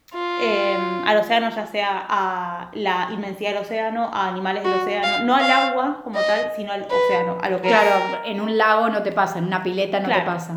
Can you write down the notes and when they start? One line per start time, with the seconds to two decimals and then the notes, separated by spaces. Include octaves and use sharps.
0.14 F4
4.65 F#4
5.03 F5
5.40 F5
6.15 D#5
6.90 B4
7.65 A#4